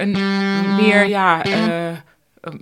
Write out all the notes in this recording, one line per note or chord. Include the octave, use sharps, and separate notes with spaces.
G3
G3
A3